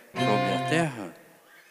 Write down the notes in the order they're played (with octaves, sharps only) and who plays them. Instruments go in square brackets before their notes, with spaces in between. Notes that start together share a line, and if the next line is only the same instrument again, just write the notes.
[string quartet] C3 F4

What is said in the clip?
sobre a terra?